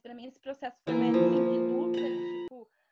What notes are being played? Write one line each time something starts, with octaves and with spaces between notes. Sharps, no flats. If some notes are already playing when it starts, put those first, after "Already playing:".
E3 A#3
F3
A#5 B5